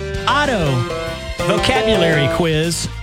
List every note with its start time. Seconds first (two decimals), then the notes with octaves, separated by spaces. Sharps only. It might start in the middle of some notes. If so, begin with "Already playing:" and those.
Already playing: G3
0.30 G3
0.66 F3
0.90 E3
1.39 F3
1.57 G3
1.75 A3
1.94 G3
2.13 E3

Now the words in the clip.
Auto Vocabulary Quiz.